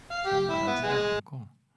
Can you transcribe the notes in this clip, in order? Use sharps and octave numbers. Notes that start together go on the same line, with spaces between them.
F5
G4
E4
B3
G#3